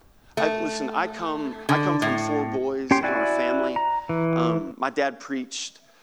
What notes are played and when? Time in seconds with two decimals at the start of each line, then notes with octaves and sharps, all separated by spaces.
0.37 A3
1.69 D3
2.02 A2
2.91 C#4 G4 G5 C6
3.03 E4 F#4 D5 G#5
3.76 A#5
4.09 E3